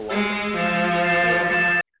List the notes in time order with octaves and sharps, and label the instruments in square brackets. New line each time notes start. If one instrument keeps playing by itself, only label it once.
[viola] G#3 [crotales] E6 G#6 C7
[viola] F3 [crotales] A6 C7 E7
[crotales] A6 C7 E7
[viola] F3 [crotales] A6 C7 E7